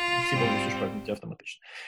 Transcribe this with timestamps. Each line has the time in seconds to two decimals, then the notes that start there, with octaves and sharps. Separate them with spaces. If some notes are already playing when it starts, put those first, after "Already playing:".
Already playing: F4
0.33 G#2 G3 C4